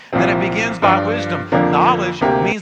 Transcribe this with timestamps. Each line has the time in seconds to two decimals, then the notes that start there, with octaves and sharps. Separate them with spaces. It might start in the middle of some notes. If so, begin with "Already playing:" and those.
0.13 C2 A#2 F3 C4
0.82 G2 F3 D4 F4
1.52 F2 D3 F3 A#3 D4
2.21 D2 C3 A#3 G4